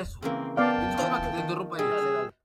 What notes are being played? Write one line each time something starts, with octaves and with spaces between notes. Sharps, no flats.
C#3 E3 A#3 C4
B3 D5 F5 G5 A5
E3 F4
D#3
G3 G#4 E6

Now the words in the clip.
beso, güey. Disculpa que te interrumpa, Alex. Dale, dale.